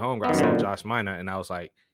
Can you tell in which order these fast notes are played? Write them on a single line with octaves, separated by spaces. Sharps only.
B3 D#3 F#2 D3 A#2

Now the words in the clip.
Holmgren. I saw Josh Minott, and I was like,